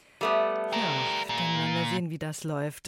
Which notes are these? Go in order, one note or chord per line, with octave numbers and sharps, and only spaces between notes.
G3 A3 B3
G4 A#4
A#2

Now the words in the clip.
Ja, Dann werden wir sehen, wie das läuft.